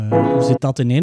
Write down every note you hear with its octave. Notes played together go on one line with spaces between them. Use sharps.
C#3 E3 B3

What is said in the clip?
hoe zit dat ineen?